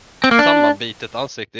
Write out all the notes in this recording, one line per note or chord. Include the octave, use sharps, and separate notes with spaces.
C4
A#3
D4